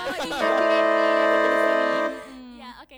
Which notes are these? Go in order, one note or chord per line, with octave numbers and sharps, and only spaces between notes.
A3 E4 C5 D5 D#5